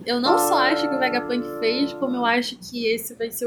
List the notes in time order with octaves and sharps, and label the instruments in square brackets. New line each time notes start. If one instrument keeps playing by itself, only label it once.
[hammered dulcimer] D3 F4 A4 D5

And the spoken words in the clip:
Eu não só acho que o Vegapunk fez, como eu acho que esse vai ser